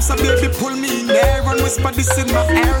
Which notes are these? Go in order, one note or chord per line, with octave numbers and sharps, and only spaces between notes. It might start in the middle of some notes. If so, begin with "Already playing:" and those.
A4
B4
C#5
A#4
C5
D#5
E4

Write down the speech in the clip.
So baby, pull me in there and whisper this in my ear.